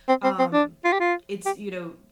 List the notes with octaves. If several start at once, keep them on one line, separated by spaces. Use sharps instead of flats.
C4
C4
C4
D4
F4
G4
F4
G4